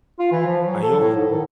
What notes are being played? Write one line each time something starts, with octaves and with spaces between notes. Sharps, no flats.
F4
E3
F3
F#3
A4
A2
G#2
D#3